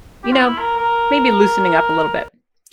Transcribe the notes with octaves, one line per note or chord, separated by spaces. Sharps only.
G4
F4
E4
A#4
A#4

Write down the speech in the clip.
you know, maybe loosening up a little bit.